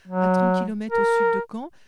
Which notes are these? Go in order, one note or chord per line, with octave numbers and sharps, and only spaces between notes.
F#3
A#4